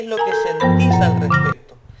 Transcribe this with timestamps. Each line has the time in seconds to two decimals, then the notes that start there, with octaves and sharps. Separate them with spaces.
0.17 A#4 G#5 A#5
0.32 A4
0.60 G2 F3 B3 C5 B5
0.91 F#2 A#2
1.30 D3 F6 A#6